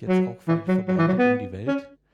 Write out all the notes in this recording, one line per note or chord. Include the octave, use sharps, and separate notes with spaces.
F#3
E3
F#3
F#3
E3
F#3
B3
C#4